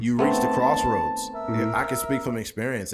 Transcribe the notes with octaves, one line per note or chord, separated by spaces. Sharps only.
D#3 A3 B3 C4 A5
A#4 E5